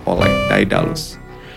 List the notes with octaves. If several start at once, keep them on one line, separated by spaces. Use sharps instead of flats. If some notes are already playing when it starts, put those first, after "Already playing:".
G2 C3 D5
D#3 E3